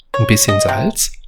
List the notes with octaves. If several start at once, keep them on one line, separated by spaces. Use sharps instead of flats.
C#5
D#5
C3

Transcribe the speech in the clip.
ein bisschen Salz,